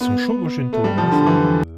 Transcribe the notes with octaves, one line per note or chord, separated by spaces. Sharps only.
B3
A3
G3
F3
D3
E3